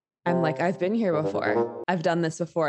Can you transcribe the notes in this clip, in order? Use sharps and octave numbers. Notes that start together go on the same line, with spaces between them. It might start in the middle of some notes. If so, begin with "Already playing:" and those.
C3
G#2
G2
G#2
G#2
A#2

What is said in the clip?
I'm like, I've been here before. I've done this before.